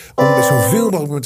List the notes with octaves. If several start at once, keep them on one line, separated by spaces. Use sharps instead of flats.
C4 B4 D5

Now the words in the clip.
om met zoveel mogelijk.